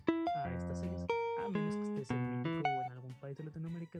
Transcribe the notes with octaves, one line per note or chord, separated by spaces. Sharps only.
E4
F5
F2
A#4
G#3
B2
E3
F#5